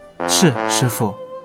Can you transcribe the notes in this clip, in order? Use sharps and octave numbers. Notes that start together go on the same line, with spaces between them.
F2
A2